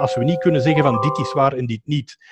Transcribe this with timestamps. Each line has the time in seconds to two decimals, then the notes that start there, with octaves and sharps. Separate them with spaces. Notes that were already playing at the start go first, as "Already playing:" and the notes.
Already playing: C5 F#5
0.11 C5
0.29 C5
0.48 C5
0.66 B4 G5
0.76 B5
0.84 G4 C6
0.94 D6
1.02 G4 C6
1.21 G4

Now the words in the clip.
Als we niet kunnen zeggen van dit is waar en dit niet.